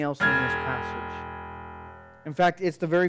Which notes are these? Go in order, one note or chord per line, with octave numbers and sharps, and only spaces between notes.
E1 F6 G#6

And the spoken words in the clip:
else in this passage. In fact, it's the very